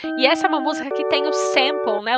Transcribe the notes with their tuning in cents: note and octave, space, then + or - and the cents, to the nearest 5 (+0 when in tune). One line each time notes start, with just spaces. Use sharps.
D#4 +40 G5 -10
F#4 +20 A4 +20 D5 -15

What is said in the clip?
E essa é uma música que tem o sample, né?